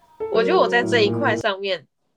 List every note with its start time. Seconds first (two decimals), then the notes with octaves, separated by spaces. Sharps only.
0.20 A4
0.34 F#3 A#4
0.58 F#3
0.82 A2
1.06 A#2